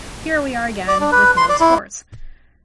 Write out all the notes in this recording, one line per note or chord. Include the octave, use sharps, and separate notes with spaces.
D5
D4
B4
C6
D5
E4